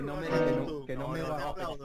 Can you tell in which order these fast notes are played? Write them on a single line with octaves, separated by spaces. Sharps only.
D4 B3 D#3 D#4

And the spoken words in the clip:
no lo me, que no, que no, No, me aplaudo.